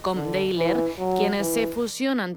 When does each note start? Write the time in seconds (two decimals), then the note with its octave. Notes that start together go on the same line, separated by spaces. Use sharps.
0.15 D3
0.56 E3
0.98 F#3
1.39 E3